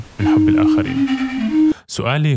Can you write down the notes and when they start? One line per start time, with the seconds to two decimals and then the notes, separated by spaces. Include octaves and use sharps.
0.20 D#4
0.85 C4
0.95 C#4
1.06 C4
1.17 C4
1.28 C4
1.39 A3
1.49 D#4